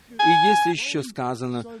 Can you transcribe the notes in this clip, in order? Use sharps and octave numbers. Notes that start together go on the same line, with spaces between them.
G#5